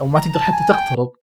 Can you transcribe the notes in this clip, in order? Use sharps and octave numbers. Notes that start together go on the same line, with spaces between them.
A#5
A5
G#5
G5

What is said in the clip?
أو ما تقدر حتى تقترض